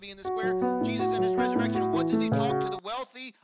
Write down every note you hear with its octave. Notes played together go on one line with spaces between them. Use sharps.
F#4
F#3
B3
A2
F#4
F#3
B3
A2
F#4
E3
A3
C#3
F#4